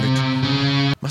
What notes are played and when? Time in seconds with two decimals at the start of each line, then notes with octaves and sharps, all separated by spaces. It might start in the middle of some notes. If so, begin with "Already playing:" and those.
Already playing: C3
0.43 C#3